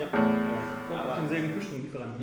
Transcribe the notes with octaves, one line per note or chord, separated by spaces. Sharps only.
E2 A2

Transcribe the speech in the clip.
Ja. Ähm, Und auch aber, denselben Kühlschranklieferanten.